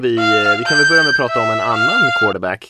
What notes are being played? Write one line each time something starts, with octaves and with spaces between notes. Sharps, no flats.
F5
G6
E5
F5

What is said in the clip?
vi, eh, vi kan väl börja med att prata om en annan quarterback,